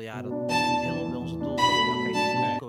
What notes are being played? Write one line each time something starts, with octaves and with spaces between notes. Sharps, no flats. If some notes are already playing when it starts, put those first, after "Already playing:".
B2
D4
E2 A5
D4
E3
E2
E2
D4
B2 B5
A3
F#3
D4 A5
B2